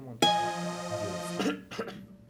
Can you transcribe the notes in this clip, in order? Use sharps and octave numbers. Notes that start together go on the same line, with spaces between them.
F3 D#5 G#5